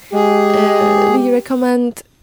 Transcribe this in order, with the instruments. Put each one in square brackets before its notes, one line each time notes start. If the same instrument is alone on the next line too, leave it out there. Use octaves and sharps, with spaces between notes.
[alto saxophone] G#3 [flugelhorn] G4 [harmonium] G#4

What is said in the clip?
Uh, we recommend